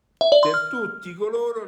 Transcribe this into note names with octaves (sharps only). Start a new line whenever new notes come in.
E5
D5
C6
F6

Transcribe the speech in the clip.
per tutti coloro